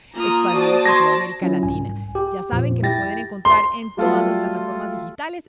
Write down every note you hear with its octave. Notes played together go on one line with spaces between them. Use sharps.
A#3 F4 A#5 D#6 F6
F#4 C5 D5 A5
C6 G#6 A#6
F#3 C#4 E4 F4
C2 G#2 G#5
G4
F2 A#2 F3
E4 G4 G5 A6 A#6
C6
F#3 G3 A3 F4 G4 A4